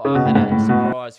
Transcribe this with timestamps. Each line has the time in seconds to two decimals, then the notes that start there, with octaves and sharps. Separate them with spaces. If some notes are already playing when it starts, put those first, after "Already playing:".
0.05 C#3
0.15 B2
0.25 A2
0.35 G#2
0.51 A2
0.69 B2